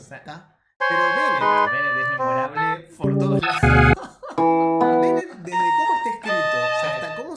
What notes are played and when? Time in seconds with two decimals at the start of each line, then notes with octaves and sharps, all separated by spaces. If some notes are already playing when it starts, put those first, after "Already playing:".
0.81 C5 C#5 G#5 C6
1.41 G#3 D#4 B4 C6
1.66 D5
2.18 C4
2.56 A4
3.04 C#3 G3
3.43 F#5 A5 D#6 E6 G#6
3.63 D2 B2 G#4 F5 F#5 G#5
4.38 E3
4.81 B3
5.52 A#5
6.24 D#5 A5